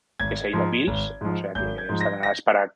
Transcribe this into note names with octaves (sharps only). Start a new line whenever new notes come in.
G#1 G#6
G#2 F3
G#1
G#2 F3
G#1 G6
G#6
G#2 F3
A#6
A#6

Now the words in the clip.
que se ha ido a Bills, o sea que estarán a la espera.